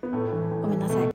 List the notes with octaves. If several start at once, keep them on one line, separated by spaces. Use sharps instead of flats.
B3
A2 A3
E3
A2
E3
B2 A3